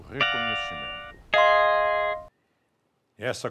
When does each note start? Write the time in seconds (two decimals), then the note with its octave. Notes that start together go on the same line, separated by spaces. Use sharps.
0.21 D5 F5 F#5 A#6
1.34 G#4 D#5 F5 C6